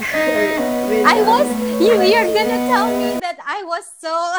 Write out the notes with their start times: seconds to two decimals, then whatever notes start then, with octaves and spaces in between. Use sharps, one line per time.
0.14 D#4 D#5
0.25 D#5
0.36 E5
0.47 D#5
0.59 B3 C#5
1.50 A3 B4
1.62 B4
1.73 C#5
1.84 D#5
1.96 D#5
2.41 B3
2.81 E5
2.87 D#5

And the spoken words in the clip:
with, I um, was you. You're gonna tell me that I was so